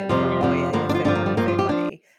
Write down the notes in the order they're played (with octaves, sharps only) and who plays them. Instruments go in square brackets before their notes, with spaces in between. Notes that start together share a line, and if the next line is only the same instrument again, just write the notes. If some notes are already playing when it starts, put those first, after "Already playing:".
Already playing: [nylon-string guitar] G3
F2 C3 F3
F2 C3 F3
G2 D3 F3 A#3
D4
F4
G2 D3 F3 D4
A#3
G3
G2 F3 A#3
F4
G4
F3 D4